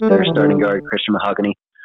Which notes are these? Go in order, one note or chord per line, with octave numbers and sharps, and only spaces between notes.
A3
G3
F#3
E3
D3